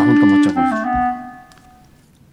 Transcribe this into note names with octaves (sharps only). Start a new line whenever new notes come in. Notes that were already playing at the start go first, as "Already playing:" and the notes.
Already playing: D4
C4
A3
B3